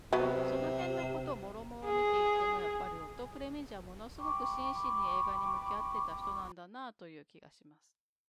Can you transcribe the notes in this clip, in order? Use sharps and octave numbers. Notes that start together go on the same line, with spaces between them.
C3 F#3 B3
G#4
G5 B5 C#6 D6